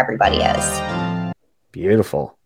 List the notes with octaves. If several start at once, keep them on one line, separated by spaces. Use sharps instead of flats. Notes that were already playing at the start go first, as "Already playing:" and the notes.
D#2 D3 G3 C5 D#5
D5 F5
D#5 G5
G5 A#5
A2 F3 C4 F5 A5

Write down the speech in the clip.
everybody is. Beautiful.